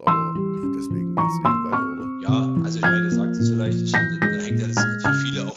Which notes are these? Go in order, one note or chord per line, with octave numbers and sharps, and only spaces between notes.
E3 C6 E6
G3
C#4
F3
E3 A#5 C#6
A#3 C6 E6
C4 C#6 F6
C4
C3
E3
F3 F6 G#6
A#3
A#2
F3
E3 G6 A#6
G#3 G6 A#6
A#2
G#3 F6 G#6
C#3 F6 G#6
G3